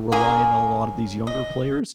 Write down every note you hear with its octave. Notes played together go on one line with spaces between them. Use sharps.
A#3 C#4 G#4 A#4
D#5